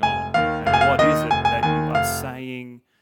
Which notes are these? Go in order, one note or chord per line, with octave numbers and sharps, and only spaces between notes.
F1 G#5
D#2 D#3 F5
F1 F5
G#5
F5
D#2 D#3 D#5
F1 G#5
G#5
D#2 D#3 G#5
F1 F5